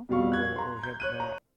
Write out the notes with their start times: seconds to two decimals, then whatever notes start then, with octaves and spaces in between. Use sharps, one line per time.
0.09 F2 B2 G3 F5 C#6
0.32 F#6 G#6
0.56 A#5 C6
0.83 G6
1.00 C#5 F#6 D#7
1.20 A#5